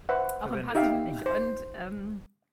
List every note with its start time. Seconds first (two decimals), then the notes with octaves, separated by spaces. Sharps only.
0.09 B4 C5 E5 F#5
0.75 D#4 G4 E5 F5 G5
1.26 C5